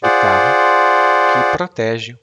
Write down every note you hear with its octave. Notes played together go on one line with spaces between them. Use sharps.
F4 G#4 C5 D5 F#5